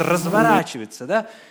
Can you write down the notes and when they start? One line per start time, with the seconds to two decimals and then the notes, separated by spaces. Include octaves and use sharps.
0.10 D#3
0.18 F3
0.26 G3
0.33 D#3 A#3